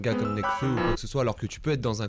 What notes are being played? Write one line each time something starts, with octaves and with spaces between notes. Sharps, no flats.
G#3 B3 C4
E6
C#5 G5 B5 D6 F#6
D#3
F2 A#2 E3 F3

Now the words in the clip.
gars comme Necfeu ou quoi que ce soit, alors que tu peux être dans un